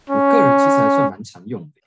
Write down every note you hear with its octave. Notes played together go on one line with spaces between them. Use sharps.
C#4